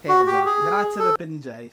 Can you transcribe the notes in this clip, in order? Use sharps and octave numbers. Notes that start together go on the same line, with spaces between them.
F#4
G4
G#4
A4